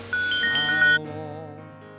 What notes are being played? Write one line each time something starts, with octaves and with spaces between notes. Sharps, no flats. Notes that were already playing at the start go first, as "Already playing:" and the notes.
F#6
G7
A#6
G7
F#6
F#6